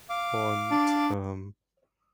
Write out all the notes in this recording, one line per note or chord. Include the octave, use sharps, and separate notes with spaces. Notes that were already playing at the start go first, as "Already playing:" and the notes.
F5 D6
D4